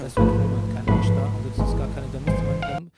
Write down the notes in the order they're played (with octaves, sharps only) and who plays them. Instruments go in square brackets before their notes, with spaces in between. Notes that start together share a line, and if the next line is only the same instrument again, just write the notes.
[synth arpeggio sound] A1 G#2 F3 A3 B4
A1 G#2 F3 A3 B4
G#1 G#2 E3 G#3
G#1 G#2 E3 G#3 C5
F5